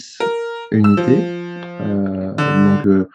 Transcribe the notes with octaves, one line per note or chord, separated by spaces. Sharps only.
A#4
E6
F3
D3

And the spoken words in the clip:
unité. Euh, donc,